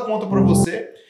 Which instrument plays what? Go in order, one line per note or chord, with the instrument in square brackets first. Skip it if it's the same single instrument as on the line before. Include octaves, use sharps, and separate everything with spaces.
[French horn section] F2 C3 G3